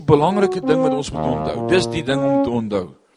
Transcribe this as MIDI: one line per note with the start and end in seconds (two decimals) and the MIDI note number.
0.30 0.55 66
0.63 0.97 60
1.12 1.50 39
1.52 2.00 46
2.12 2.44 61